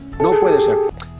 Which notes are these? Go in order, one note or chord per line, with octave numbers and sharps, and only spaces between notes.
A4
G#4
G4
G#4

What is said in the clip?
No puede ser.